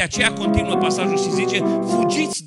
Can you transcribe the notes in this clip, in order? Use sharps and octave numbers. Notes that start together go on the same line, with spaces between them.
C#3 F3 G#3 C#4
C#3 F3 G#3 C#4 E4
B2 G3 C4 F#4
B2 G3 C4 G4
B2 G3 C4 F#4
B2 G3 C4 E4
F#2 D3 F#3 A3 F4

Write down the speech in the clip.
aceea continuă pasajul și zice, fugiți